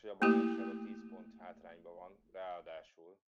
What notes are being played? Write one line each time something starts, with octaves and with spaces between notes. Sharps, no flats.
A3 A#3 E4 G4